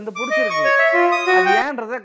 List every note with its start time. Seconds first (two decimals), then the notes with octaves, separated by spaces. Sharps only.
0.16 D6
0.30 D#5
0.50 C#6
0.64 C#5
0.79 E5
0.94 F4
1.12 D#6
1.27 F#4
1.46 G5